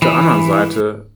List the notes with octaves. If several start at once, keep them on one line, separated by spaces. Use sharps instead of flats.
E3